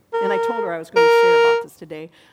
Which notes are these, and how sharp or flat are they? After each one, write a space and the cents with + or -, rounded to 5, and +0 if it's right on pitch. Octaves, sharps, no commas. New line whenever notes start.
A#4 -15
A#4 +0